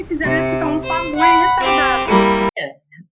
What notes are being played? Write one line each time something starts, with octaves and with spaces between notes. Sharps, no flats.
C3
C5
F#5 B5
C4 G4
G3 A#3 E4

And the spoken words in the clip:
e fizeram ele ficar um pamonha retardado. É,